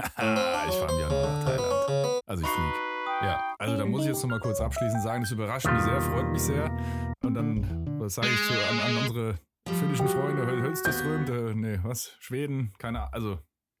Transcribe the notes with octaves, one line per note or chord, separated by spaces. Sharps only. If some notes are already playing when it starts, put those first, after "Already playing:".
A2
C4
D4
F#3
C5
C#3
D3
C3
B3
C#4
C#3
B3
D#4 F#4 B4 B5 C#6 C7
G5 D#6
C#4
G3
D#4
G4
F6
C#5
C#2
E5
G5
G5
G6
E2 B2 D#3 G3 A#3 F4
C4
D3
A#1
E2
D3
G#3
F3 G3
F#4 G4
D#2 B3 G6